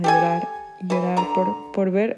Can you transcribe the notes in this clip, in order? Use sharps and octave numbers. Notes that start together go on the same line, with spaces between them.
G4 A4 G#5
E3 B4
D3 A#5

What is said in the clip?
de llorar y llorar por, por ver,